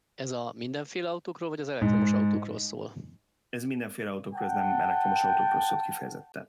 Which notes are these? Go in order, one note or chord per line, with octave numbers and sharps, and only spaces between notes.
G#2
F#5 G5 A5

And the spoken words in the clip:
Ez a mindenféle autókról, vagy az elektromos autókról szól? Ez mindenféle autókról, ez nem elektromos autókról szólt kifejezetten.